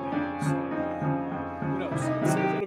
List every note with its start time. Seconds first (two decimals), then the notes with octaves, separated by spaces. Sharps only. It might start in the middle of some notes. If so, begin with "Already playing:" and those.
Already playing: F2 C#3 F3 C#4
0.12 F2 D4
0.42 C#3 F3
0.71 F2 D#4
1.01 C#3 F3
1.31 F2
1.62 C#3 F3
1.91 C2 E4
2.02 D#4
2.07 E4
2.22 C3 D#3 F#3 E4
2.37 G4